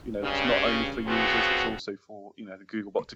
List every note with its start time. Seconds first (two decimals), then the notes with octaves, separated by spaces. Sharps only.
0.22 G2 C#3
1.07 C#3 F3 B3 C4 F#4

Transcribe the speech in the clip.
you know, that's not only for users, that's also for, you know, the Googlebot to